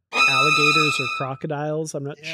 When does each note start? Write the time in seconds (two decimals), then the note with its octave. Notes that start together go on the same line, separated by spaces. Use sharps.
0.15 D#6 E6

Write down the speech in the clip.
alligators or crocodiles, I'm not yeah.